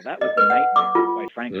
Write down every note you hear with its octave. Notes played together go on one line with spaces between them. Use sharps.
D#5
B4
F#5
D6
F4